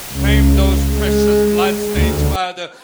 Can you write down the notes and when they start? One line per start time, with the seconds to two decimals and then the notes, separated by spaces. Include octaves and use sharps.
0.13 C#2
0.94 G#3
1.95 D2